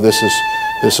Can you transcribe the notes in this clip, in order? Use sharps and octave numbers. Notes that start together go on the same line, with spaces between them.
A5